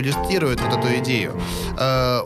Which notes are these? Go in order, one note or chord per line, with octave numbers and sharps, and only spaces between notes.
F2
A2 C3 A#3 G#4
F2